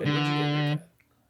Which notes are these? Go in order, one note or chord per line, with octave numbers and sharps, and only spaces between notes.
D3